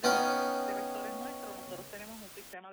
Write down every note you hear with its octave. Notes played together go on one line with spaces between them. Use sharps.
B3 C#4 D#4 C#5 F5 G5